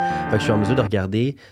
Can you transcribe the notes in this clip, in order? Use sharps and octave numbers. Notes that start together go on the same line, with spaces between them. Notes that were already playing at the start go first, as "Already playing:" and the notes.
Already playing: F3 G5
D#2
D3
D4
D#2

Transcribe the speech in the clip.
Fait que je suis en mesure de regarder,